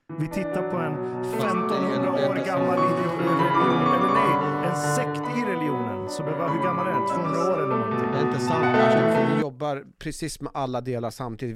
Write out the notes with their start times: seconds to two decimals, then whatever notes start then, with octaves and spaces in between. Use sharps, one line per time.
0.09 E3
0.31 D4
0.51 F#3
0.72 B2
0.93 F#3
1.12 B2
1.33 A3
1.43 C#6
1.54 F#3 D6
1.75 C#4
1.95 B2
2.15 C#4
2.37 C#4
2.56 B2
2.77 E3 C#6
2.97 E3
3.19 C#3
3.27 C#6
3.39 C#3 B5
3.55 D6
3.60 B3
3.70 D6
3.80 C#3
3.86 C#6
4.00 G3 D6
4.08 C#6
4.16 B5
4.21 D3 C#6
4.41 D3
4.63 D3
4.83 D3
5.03 D3
5.23 B3 B5
5.45 B3
5.65 F#3
5.86 F#3
6.07 D4
6.27 C#3
6.40 C#6
6.48 A2 B5
6.63 D6
6.68 A2
6.79 B5
6.89 G3 B5
7.09 C#4 E6
7.24 D6
7.30 G3
7.40 E6
7.50 G3
7.55 D6
7.71 A3
7.91 B2
8.12 B2
8.33 B2
8.47 A5
8.53 B2
8.63 F#5
8.74 A3 F#5
8.79 E5
8.95 E3
9.15 A3